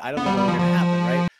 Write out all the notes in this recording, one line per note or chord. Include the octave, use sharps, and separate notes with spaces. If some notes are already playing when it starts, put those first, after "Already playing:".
B3
G3
G3
F3
F3